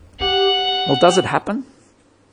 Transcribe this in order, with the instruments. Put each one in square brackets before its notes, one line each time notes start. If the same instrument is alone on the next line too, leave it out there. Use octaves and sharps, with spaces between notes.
[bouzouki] G4 [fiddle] F#5
[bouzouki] G4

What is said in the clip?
Well, does it happen?